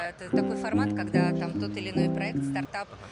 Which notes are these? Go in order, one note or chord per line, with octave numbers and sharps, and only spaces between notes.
G3 C4
G#2
E3 G3 C4
G#2
E3 G3 C4
C#3